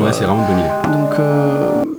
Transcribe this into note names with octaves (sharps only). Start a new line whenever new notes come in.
G4
G4
G#3
G4
G#3
D4
G#3
D4
A#3
D4
F#3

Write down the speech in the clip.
Ouais, c'est vraiment une bonne idée. Donc, euh,